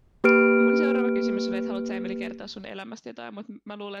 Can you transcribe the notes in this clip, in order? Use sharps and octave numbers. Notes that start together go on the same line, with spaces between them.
A#3 G4 B4 F6 D7